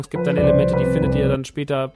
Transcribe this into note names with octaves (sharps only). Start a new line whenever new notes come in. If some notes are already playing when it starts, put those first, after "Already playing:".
F3 B4
C2 D5
C5
F3
B4
C3
C2 B4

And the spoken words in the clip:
Es gibt dann Elemente, die findet ihr dann später.